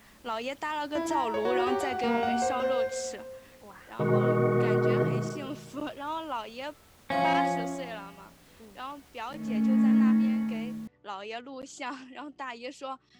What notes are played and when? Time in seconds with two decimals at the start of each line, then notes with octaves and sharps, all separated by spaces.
0.95 E4
1.11 A#5
1.34 C#5
1.45 F#4
1.67 G4
1.81 F#5
2.03 A#3
2.23 F#5
2.42 C5
2.60 C5
3.99 B2 D#3 G#3 F#4
7.10 E3 F3 C#4 F4
9.31 D#3 A3 C#4